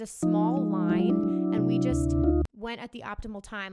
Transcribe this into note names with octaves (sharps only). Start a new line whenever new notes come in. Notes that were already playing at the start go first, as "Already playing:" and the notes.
F3 D#4
G#3
F#3 E4
F4
D4 E4
F#3
C3
D2
D#4 F4